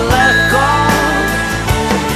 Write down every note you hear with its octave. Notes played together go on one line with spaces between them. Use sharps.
G#6 A6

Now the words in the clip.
легко?